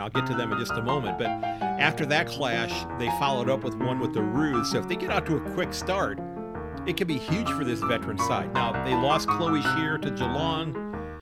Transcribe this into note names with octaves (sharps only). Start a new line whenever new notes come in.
C3 D#6 F6
E3 E6 F#6
G3 D#6 F6
C2 D#6 F6
F3 A#5 C6
A3 F#5 G#5
A2 F5 G5
A2 F5 G5
G3 F#5 G#5
A#2
G3
A#2
C#3
F3
E2
E2
F3 G#5 A#5
G#3
A2
A2
C3
D#3
F#3
D2
C#3 D6 E6
F#3
A3
D#2
D#3
G3
D#2
D#2
C#3
F3
A3
D#2
C#3
E3
A3
F2
C#3 D6 E6
E3
F#2 D6 E6
F#2
A#2 B5 C#6
G3
C2 A#5 C6
C2
E3 A5 B5
G#3 C6 D6
G#2 C#6 D#6
G#2 D6 E6
C3 E6 F#6
D#3
G3
E2
C#3
E3
G#3
D#2